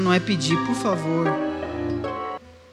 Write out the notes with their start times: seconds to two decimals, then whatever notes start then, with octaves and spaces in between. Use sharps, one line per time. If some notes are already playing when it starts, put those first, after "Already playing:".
0.13 C4 G4 G6
0.50 A#5 D6 G#6
0.93 D#4 D#5 B5 F#6
1.25 D#4 G4 C#5 D5 G#5 E6
1.63 A2 D4 F4 D#5
2.04 A4 C5 C#5 F#5 A#5 B5 C#6